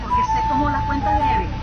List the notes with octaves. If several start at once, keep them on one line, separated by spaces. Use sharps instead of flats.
B5
A5
G#5
A5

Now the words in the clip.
Porque se tomó las cuentas de EVE.